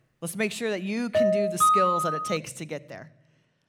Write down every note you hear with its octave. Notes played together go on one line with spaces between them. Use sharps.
D#5
D#6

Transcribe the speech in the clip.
Let's make sure that you can do the skills that it takes to get there.